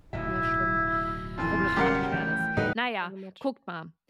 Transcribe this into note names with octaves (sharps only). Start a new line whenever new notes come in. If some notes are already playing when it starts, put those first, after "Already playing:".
D1 B1 B2 E4 E5
F2 E3 F4
C#3 G3 G4 A#4 F5 F#5
E3 F3 A3 G5
A2 D3 G3 D#4 B4 F#5